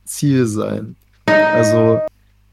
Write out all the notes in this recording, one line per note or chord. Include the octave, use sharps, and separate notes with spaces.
D#4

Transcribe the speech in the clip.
Ziel sein. Also,